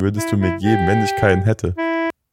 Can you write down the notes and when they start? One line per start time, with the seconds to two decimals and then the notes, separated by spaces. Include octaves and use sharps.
0.17 E4
0.39 E4
0.63 G4
1.78 E4